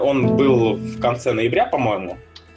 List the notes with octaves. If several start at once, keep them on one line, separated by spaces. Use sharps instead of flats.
F2 B2 A3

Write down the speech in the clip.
Он был в конце ноября, по-моему,